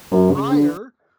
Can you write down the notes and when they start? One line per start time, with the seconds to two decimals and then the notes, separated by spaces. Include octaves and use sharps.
0.11 F#2
0.31 C#3
0.51 D3